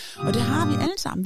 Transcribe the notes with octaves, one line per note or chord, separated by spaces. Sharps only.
G2 A#2 F4 G4 D#6